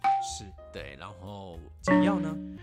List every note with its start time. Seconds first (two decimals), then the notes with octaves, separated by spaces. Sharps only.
0.04 G5
1.88 F#3 D4